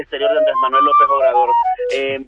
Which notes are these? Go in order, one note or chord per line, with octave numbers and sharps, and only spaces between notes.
E5
D#5
C6
D6
D6
C#6
E5
G#5
A#5
F#5
B4